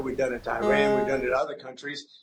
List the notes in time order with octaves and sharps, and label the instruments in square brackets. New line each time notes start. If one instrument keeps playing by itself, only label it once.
[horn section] G#3